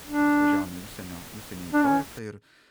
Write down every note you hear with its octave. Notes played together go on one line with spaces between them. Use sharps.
D4
D4
C#4